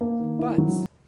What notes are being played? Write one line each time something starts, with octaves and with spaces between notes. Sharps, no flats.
A#3
D#3
E4
F#3